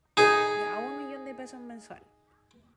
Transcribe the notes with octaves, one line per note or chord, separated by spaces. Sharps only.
D#4 G#4